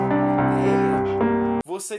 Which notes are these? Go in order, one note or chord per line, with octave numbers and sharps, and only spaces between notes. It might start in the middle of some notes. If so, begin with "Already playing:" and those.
Already playing: C2 C3 G3
D4
C2
G3
G2
A#3